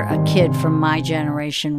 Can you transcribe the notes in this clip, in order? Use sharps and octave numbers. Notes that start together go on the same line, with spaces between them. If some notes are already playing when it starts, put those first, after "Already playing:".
Already playing: G#2 G#5 C6
D#3 G3 C4 D#4
C3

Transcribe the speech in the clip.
a kid from my generation,